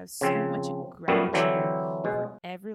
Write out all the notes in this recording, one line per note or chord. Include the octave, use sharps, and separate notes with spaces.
C#3 F3 C4
F#2 A#2 G3 A3 B3
D3 E3 F#3 C4 E4 G4
B2 G#3